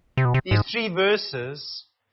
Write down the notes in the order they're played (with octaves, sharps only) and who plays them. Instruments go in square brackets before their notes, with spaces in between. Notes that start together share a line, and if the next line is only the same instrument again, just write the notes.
[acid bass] C3
B2
C3
G#2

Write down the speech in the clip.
these three verses,